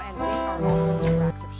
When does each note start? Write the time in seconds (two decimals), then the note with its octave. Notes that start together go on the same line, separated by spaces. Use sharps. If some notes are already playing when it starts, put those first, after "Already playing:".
0.16 C4 E4
0.57 E3 G3
0.98 A#1 E3